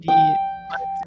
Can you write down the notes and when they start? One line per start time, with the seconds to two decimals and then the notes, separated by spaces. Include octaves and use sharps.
0.08 G5